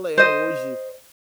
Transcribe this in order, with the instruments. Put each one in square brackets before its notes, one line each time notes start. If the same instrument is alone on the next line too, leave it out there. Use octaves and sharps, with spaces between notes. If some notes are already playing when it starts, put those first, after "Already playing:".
[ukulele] C5 D#5